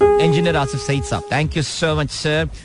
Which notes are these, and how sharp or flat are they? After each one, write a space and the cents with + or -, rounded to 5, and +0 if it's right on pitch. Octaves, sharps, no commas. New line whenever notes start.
G#4 -20